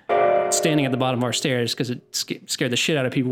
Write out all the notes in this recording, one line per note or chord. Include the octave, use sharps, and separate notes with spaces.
F#4 G#4 C5 D5 D#5 F5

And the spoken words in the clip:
standing at the bottom of our stairs because it scared the shit out of people